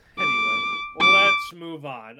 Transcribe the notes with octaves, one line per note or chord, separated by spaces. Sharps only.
D6
D6